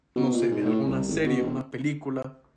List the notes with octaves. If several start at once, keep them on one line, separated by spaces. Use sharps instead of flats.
B2
A#2
G#2
A2
C2
G#1
B2
E1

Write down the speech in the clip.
no sé, de alguna serie, una película,